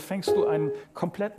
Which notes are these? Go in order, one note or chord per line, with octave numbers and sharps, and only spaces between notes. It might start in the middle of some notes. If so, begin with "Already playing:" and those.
G#4